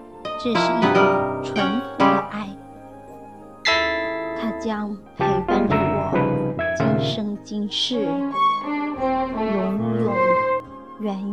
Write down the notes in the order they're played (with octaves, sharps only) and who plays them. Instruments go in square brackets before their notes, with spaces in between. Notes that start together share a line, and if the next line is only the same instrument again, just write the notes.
[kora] D#5
F3 A#3 E4
G2 C3 B3 B4
G3 A#4 D#5
C#4 C#5 F#5 G5
C#3 G3 G#3 G4
[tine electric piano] E4 A4 A5 A6 B6 C7
[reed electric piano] C#2 F3 G4 A5
G3 G#3 F4
C#2 F#2 D3 E5 A#5 E6
C2 C#3 F3 G3 D#4 B4
F2 E5 G#6
D#2 A#2 C#3 F4 E5
[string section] C#4
C#6
D4
C4
A3
A#2
C5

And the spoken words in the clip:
这是一种淳朴的爱，它将陪伴着我今生今世，永永。远